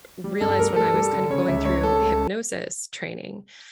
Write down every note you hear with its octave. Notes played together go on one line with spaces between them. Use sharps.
G3
G2 A4
G3 A#4
G3 A4
G3
D3
C#3 C#5
C#2 E5
C#2 C#5
C#2 A4
C#2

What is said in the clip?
realized when I was kind of going through hypnosis training